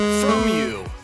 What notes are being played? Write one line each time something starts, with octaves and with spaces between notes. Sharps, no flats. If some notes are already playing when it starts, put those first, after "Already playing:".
Already playing: G#3
A3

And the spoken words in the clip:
from you.